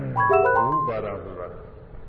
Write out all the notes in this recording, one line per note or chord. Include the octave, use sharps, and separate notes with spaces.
G5 B5 C#6 G#6
G4 G#4 E5 F#5 E6 E7
A#4 C5 B5 F#6
G5 A#5 C6
C6